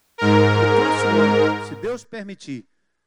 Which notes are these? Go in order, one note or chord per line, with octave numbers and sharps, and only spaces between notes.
G#2 A#4